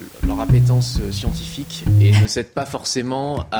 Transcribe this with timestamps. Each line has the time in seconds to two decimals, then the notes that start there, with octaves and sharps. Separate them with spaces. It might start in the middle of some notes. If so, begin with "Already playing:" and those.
0.23 C#4
0.49 B2
0.95 G2
1.27 E3
1.86 G#2